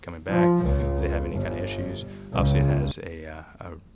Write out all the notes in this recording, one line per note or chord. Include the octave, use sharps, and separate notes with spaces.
F3
C#2
G1
C#2